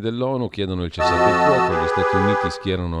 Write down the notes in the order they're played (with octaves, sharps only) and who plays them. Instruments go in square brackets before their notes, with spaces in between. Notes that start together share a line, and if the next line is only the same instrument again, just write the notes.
[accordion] F2 F#4 D#5 A5 E6
G4 G#4 B4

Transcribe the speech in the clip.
dell'ONU chiedono il cessate il fuoco, gli Stati Uniti schierano